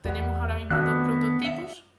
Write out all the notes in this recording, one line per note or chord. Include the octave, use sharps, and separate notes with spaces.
E2 G3 E5 F#5
F2 D#3 A3 B3 D4 F#4 E6 F#6
E5 C#7